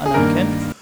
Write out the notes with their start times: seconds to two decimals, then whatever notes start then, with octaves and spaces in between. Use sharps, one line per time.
0.06 G#4
0.14 G2 D#3 A#3 A#4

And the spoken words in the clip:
anderen kennt